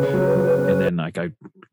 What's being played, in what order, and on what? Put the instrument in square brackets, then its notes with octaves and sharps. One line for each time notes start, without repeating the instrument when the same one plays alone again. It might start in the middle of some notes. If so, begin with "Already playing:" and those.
Already playing: [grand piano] C#3 [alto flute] B4
[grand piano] F#3
F#3
C#4